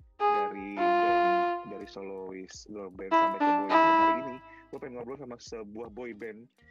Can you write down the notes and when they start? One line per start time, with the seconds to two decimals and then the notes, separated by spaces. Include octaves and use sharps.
0.20 G#4
0.78 F4
3.12 E4
3.40 D4
3.70 E4